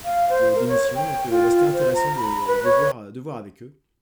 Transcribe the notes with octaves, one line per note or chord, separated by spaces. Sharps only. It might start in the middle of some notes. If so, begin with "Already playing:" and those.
F5
C5
A#4
C#5
G5
F4
C5
A#5
B5
B4
C#5